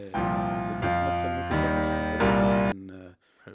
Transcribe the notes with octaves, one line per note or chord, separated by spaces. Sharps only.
C2 A#2 F3 G5
F2 F3 F5
D#2 D#3 G3
C2 A#2 G3 A#4